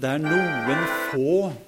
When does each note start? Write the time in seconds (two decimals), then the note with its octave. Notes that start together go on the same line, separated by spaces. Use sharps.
0.24 F3 G#3 D4 G5
0.65 A3 C4 D4 E4 B4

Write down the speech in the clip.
der noen få